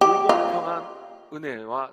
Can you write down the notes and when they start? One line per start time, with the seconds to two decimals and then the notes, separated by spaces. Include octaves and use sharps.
0.01 G4
0.29 F4